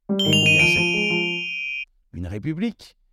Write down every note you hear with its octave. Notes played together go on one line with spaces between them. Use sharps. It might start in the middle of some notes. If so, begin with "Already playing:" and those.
G3
G7
D#3
F7
D#3 D#7
F3 D7
F3
G#3
F3